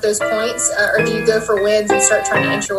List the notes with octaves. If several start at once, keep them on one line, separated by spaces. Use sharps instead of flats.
E4 D5 F6 B6
E3 A#3 G#6 D#7
A#6
G4 C5 E7
A1 C#3 C5 A#6 E7